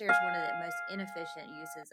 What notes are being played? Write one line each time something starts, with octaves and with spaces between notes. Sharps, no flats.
F5 G#5